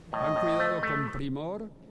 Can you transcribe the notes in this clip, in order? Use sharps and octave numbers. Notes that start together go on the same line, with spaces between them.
A2 D#5
A2
A3
A3